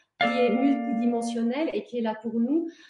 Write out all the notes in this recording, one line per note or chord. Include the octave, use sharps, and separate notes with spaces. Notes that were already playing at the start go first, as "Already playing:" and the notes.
A#3 A4 D5 F5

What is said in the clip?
qui est multidimensionnel et qui est là pour nous.